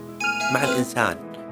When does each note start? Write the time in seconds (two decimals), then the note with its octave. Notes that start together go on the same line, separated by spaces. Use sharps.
0.21 G#5 F6 D#7
0.40 E5 F5 G#5
0.63 C4 E4 B4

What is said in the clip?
مع الإنسان